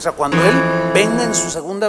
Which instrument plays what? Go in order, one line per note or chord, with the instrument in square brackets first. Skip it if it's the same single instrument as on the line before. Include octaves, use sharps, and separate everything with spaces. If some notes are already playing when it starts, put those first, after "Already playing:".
[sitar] F2 E3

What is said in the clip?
sea, cuando Él venga en su segunda